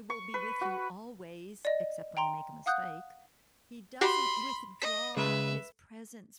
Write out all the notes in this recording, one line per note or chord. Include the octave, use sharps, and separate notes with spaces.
C#6
B4
F#4
D5 D#5
G5 A#5 C6
F5 F#5 D#6 F#6 G6
F#4 G4 B5 C6 C7
D#5 B6
C#3 G#3 B4 E5